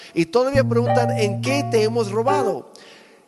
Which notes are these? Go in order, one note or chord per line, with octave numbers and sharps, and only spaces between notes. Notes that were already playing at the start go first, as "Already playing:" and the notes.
A#2
D5 D#5 G5
F#4 F5
C#4 G4 G5